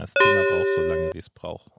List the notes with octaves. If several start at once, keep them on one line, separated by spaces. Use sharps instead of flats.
G4 C#5